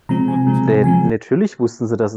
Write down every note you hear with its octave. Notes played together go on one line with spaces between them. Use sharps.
C3 F3 G#3 C4 A#5
G#5
C3 F3 G#3 C4
C#3 F3 G#3 C4 G#5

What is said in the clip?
und Nee, ähm, natürlich wussten sie das.